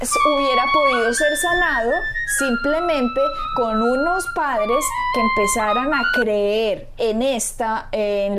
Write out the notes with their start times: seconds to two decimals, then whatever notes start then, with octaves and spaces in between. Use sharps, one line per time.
0.11 D6
0.20 C#6
0.93 F#6
1.05 G6
1.18 A6
1.66 A#6
1.91 A6
2.02 A6
2.14 A#6
2.27 G#6
2.39 F6
2.57 F6
2.75 E6
3.39 D#6
3.48 E6
3.67 E6
3.84 F6
4.57 D6
4.70 C#6
4.82 C6
4.90 A#5
4.94 B5
5.13 C6
5.60 E6
5.67 D#6
5.91 F6
6.04 F#6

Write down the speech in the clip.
hubiera podido ser sanado simplemente con unos padres que empezaran a creer en esta, en